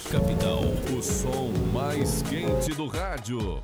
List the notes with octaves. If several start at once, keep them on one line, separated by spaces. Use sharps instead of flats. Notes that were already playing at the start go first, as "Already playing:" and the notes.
F#1 F#2 C#3 E3 A3 A4 C#5
A4 C#5
E1 E2 D#3 G#4 C5
F#4 A4
F#2 C#3 G#3 G#4
A4
G#4
A1 A2 E3 A3 F#4
F#4
C#2 C3 E3 A3 G#4
C3 F#3 G#4 C5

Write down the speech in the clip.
Capital. O som mais quente do rádio.